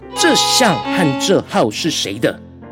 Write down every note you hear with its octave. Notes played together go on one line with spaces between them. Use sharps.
G#4 B4
C#4 A5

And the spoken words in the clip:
：“这像和这号是谁的？”